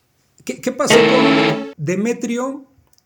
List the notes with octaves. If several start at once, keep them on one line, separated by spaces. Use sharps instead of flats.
D#3 A3 C#4 E4 A4 A#4 D#5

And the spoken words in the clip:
¿Qué, ¿Qué, pasó con Demetrio,